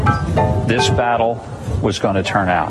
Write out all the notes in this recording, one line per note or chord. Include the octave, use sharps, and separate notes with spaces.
G#5 D6 E6 G6
A4 C5 D#5 E5 F#5 A5
G4 A4 F#5 A5 G6 D#7